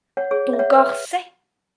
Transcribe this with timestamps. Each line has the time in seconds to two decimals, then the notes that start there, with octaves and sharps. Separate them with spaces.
0.17 C#5 F#5
0.31 G#4 C#5
0.53 E5
0.59 C#5 F#5
0.73 B4 E5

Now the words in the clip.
ton corps sait